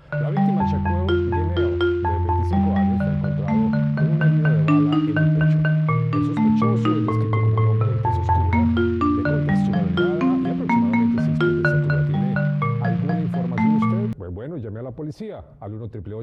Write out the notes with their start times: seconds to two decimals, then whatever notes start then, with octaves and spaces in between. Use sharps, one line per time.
0.12 D3
0.37 G3
0.60 F2
0.85 F2
1.09 F4
1.33 F2
1.57 F4
1.81 F4
2.05 F2
2.29 F2
2.53 G3
2.76 G3
3.00 D3
3.24 D3
3.48 A3
3.73 D3
3.97 D#3
4.21 D#3
4.45 D#3
4.68 D4
4.93 D#4
5.16 D#3
5.41 D#3
5.65 D#3
5.89 A#2
6.13 D4
6.37 A3
6.62 A#2
6.85 D#4
7.08 A2
7.33 A2
7.58 A2
7.81 C3
8.05 F2
8.29 F2
8.53 A#3
8.77 F4
9.01 D4
9.25 D3
9.49 G3
9.73 F3
9.97 F4
10.21 C4
10.45 F3
10.69 A#3
10.93 A#3
11.18 D#3
11.41 F4
11.65 D3
11.90 D3
12.14 G3
12.37 D3
12.62 A#2
12.85 F3
13.09 F3
13.34 F3
13.58 A3
13.82 A#2